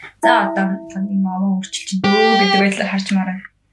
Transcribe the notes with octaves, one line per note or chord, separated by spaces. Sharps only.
E4 E5
G4 C5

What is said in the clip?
За одоо нэг мамаа өөрчил чинь дөө гэдэг байдлаар харж мараа.